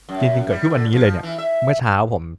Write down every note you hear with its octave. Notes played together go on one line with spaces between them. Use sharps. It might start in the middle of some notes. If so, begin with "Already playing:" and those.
F#2
G3
D3
F3
E3
E5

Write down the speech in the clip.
จริง ๆ เกิดขึ้นวันนี้เลยเนี่ยเมื่อเช้าผม